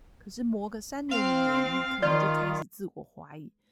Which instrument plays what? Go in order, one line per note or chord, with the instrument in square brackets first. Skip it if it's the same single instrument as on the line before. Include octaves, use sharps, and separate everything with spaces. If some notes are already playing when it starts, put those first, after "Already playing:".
[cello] C4 [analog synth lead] F5
[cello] D#3 [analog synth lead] F4 [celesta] D5